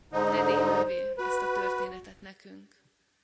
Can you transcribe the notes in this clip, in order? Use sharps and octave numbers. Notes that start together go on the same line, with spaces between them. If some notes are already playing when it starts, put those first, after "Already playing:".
G#2 D3 D#4 C5
F#4 B4